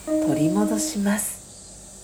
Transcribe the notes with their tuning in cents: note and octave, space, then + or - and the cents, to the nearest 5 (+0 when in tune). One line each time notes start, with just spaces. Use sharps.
D#4 +0 D#5 -10